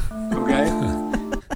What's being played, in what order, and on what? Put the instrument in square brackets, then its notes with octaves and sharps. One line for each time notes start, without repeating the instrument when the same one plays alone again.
[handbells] A3
D4 F4 A4
A3 G5
D4 F4 A4
A3
D#4 G4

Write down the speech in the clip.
Okay.